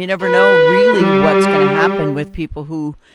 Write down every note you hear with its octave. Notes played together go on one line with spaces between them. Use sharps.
B4
G3